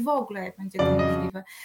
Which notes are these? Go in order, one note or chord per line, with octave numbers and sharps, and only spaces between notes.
F2 C#3 F#3 D5
D#5